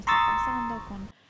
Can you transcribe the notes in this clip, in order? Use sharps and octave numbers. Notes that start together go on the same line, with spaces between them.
A#5 C6 C#6 D#6 E6 A6